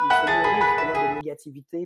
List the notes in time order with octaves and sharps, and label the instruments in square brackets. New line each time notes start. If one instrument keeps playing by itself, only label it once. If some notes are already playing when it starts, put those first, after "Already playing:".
Already playing: [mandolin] B4
[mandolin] E5 [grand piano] F#5 F#6
[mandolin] G#4 [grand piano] A5 A6
[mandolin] G#4 [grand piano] B5 B6
[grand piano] A6
[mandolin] B4 [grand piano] B5 B6
[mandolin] E5
G#4